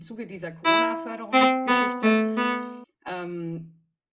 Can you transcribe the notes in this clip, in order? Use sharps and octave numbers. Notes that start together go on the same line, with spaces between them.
E4
C4
B3
A3
B3